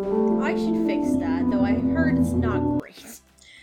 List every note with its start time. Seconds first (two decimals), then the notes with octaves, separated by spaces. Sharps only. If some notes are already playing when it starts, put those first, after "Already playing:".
Already playing: G3
0.10 A3
0.29 F3
0.47 A3
0.66 E4
0.85 D4
1.03 F2
1.22 F2
1.40 B3
1.59 F1
1.78 F1
1.96 E2
2.15 F1
2.33 B2
2.52 D4